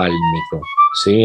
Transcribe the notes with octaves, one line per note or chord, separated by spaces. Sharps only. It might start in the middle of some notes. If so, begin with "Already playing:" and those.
B5
A#5
B5
C#6
D6
E6